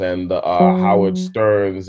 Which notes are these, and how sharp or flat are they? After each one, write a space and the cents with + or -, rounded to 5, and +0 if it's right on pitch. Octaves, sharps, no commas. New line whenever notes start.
F#3 -10